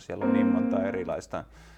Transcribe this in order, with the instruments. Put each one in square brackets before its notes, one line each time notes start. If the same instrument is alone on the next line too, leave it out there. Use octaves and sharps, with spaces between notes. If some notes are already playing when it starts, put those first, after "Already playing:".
[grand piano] A#3 C4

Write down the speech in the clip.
Siellä on niin monta erilaista